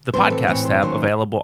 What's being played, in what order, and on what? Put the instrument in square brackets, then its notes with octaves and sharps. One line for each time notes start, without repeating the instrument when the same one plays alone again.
[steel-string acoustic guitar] A2 E3 C4 C5
A4
A2 E3 C4 C#5
C5
D#2 D#3 F#3 C#4 C5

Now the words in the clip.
the podcast tab available